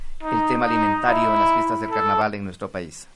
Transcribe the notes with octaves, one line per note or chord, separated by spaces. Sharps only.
D#4
D#4
E4
A4